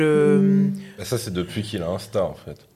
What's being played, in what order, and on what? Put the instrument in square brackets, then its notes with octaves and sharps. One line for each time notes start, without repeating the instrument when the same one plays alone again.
[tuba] G3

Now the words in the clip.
Euh, ça c'est depuis qu'il a Insta en fait.